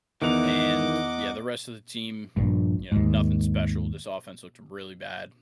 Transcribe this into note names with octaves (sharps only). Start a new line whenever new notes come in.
E2 D#3 E3 D#5 F#5 D6 F7
A#1 G2
D#2 G#2